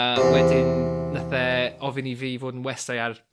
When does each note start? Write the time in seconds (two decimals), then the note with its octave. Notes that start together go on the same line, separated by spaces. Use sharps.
0.16 E2 C3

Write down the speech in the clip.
wedyn nath e ofyn i fi fod yn westau ar